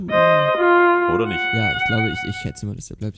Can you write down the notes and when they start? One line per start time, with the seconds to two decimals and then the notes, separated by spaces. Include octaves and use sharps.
0.11 C5 D#5
0.58 F4
1.28 F#5